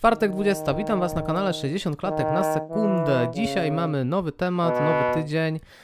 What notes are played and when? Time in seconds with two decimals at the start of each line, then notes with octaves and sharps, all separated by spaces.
0.11 D#3
2.06 D#3
2.70 E3
3.35 C#3
4.64 B2